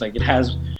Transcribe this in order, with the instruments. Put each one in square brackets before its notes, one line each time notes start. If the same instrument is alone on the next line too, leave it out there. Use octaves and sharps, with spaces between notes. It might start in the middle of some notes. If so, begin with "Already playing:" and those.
[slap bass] E2 C3 E3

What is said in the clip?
like it has.